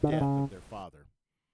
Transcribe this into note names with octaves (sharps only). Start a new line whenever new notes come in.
D3
D#3
C#3